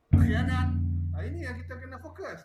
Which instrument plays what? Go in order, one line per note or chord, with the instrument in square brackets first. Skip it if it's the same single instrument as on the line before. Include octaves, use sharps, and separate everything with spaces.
[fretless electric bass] F2 D3 A#3 C#4